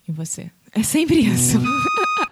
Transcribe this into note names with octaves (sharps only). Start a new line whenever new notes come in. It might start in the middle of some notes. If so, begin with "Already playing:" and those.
B2
D#6